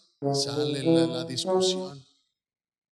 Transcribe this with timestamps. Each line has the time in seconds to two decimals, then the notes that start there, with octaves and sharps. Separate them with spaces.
0.23 C#3
0.55 D3
0.84 E3
1.46 F#3